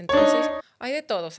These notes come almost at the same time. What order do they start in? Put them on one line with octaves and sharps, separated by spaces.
C#5 D4 D#4